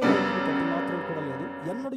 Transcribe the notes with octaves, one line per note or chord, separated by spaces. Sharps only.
F#2 C#3 G3 B3 D4